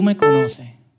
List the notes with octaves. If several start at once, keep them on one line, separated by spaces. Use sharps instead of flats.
A4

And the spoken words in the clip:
me conoces,